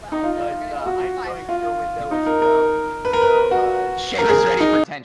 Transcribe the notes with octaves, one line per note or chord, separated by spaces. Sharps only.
D#4
F4
F#4
F4
D#4
A#4
A#4
B4
A#4
B4
F#4
A#4
G#4
D#4